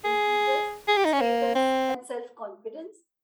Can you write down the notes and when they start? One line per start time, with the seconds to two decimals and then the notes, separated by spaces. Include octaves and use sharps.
0.04 G#4
0.88 G#4
0.97 G4
1.05 D#4
1.13 C#4
1.21 A#3
1.55 C4